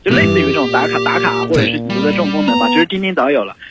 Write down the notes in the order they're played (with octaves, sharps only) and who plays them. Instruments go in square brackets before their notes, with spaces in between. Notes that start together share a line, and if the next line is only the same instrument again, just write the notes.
[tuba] E3 [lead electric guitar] G4
[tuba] A#2
[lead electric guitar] G3
[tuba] B3 [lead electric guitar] A#5